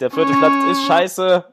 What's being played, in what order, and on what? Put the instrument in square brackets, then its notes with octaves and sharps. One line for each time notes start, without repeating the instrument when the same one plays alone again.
[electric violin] C#4 C#5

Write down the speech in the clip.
Der vierte Platz ist scheiße.